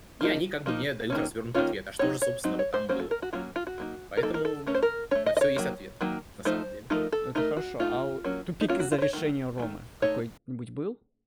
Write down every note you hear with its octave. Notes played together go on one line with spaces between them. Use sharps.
F3 A#3 D#4
F3 A#3 D#4
D#3 A#3 C#4
D#3 A#3 C#4 F4
F#3 C4 D#4 C#5
C#5
F#3 C4 D#4
C#5
C5
F#3 A#3 C#4 C5
A4
A#4
F#4
F#3 A#3 C#4 F4
F4
F#4
F#3 A#3 D#4
A#4
F#3 A#3 D#4 A4
A#4
A4
A3 C#4 A#4
C5
A#4
A3 C#4 C#5
D#5
D#5
C#5
D#3 F#3 A#3
D#3 F#3 A#3
F3 A3 D#4 C5
F3 A3 D#4 A#4
A4
A3 D#4 A#4
F#4
A3 D#4 F4
F#3 A#3 C#4
D#4
F#3 A#3 C#4 F4
F#4
F4
C5
C#5
D#3 F#3 A3
D#3 F#3 A3
A3 D#4 C#5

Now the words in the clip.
и они как бы мне дают развернутый ответ, а что же, собственно, вот там было. Поэтому на все есть ответ, на самом деле. Это хорошо. А тупик из-за решения Ромы какой-нибудь был?